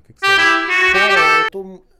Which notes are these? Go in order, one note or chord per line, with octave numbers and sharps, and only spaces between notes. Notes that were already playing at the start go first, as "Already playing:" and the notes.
G4
E4
F#4
G4
G4
A4